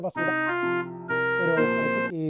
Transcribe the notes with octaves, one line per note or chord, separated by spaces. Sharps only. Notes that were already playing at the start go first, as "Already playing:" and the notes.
C2 D#4
F4
C3 F3
C2 A#4
A#2 F3 A#3 C5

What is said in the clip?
basura, pero parece que